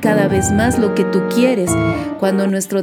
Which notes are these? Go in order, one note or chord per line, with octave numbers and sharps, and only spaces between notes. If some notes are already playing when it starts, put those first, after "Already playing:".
D3 F3 A#3 B3 D4
E2 G2 A#2 G5
F#3 A#3 D#4 G#4 A#4
D#2 A2 E3 E4 F5 C#6
D4 D#4
F#4 G#4 A#4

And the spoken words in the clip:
cada vez más lo que tú quieres. Cuando nuestro